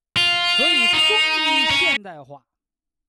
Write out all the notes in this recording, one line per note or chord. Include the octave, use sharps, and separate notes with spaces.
F4
D#4
C#4